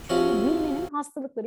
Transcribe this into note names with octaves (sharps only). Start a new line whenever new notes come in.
C3 F3 C#4 F#4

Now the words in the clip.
Çünkü gülmenin hastalıkları